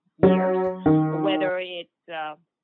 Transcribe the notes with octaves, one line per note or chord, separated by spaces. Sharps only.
F#3
D#3